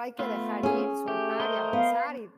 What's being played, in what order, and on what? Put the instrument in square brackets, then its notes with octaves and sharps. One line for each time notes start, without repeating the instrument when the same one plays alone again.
[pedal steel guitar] A3 B3 F4
[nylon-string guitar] C#4 G#4
[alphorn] A3 [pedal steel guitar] G4
[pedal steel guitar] A#4 C5 D#5
[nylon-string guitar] B3 [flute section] F5